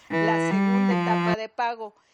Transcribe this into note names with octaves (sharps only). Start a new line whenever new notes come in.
E3
G3
F3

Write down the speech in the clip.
la segunda etapa de pago.